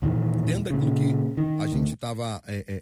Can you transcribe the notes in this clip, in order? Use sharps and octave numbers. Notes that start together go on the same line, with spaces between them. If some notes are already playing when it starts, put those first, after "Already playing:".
D#2 A#2 D#3 E3
A#2 C#3
D#3
D2